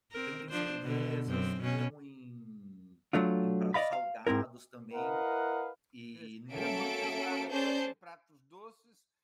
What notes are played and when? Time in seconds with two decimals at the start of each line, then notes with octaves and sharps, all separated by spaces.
0.12 C4 A#4
0.51 F3 D4 C5
0.81 B2 D3
1.25 F#2 C4
1.60 B2 C#4
3.13 F#3 A3 D4 F4
3.74 D5 D#5 F5 B5
3.93 F5
4.27 G#2 C4 E4 A#4
4.93 E4 A#4 B4 D#5 F5 F#5
6.52 A#3 C#4 F#4 A4 E5 D7
7.49 C#4 G#4 C5 D5 A5 G6